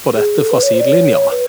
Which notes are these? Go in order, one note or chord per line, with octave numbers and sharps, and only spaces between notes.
G#4
A4
B4
C#5
C5
D5
C#5
B4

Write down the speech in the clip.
på dette fra sidelinja,